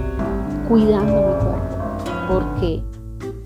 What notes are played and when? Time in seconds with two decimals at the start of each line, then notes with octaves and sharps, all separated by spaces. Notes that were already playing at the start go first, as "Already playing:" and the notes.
Already playing: C3 F#3
0.19 C2
0.46 D3
0.73 D2
0.99 C#3 G3
1.26 F2
1.53 F#2
1.80 G#1
2.06 F3 B3 C#4
2.33 D3